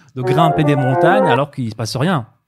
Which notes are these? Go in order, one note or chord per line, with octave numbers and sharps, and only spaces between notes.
F#3
F5
F2
D4
F#5
F3
C4
A#4